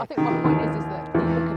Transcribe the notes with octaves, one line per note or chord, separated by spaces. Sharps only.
D#3
E3
D#2 D#3
E2 E3